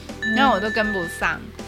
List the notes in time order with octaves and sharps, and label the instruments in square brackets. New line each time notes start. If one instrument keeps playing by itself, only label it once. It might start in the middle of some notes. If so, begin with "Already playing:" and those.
[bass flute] A3 [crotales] A6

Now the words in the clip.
然后我都跟不上，